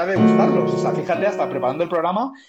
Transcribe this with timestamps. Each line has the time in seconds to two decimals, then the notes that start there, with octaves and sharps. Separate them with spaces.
0.16 D#3 F3 F#3 A3 A#3
1.14 F#3 D#4